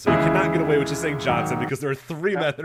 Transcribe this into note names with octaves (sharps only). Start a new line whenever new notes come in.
D#2 C#3 E3 G#3 E4 G#4
G#2 D#3 F#3